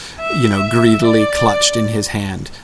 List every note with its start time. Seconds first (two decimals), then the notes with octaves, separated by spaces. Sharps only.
0.20 E5
1.05 D5